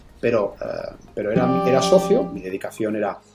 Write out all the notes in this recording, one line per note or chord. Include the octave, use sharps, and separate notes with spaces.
F3 F#3 C#4 G4 D5